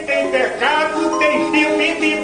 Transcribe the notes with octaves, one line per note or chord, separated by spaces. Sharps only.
E5
F#4
D#5
D#6
E4
C6
E4
D#4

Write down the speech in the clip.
e tem pecado, tem filme